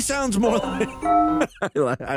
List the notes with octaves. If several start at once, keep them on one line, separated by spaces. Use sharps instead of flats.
C5 D5 B5
F#3 C4 A#5
D#4 G#4 F5 E6
E3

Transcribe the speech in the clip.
sounds more like. I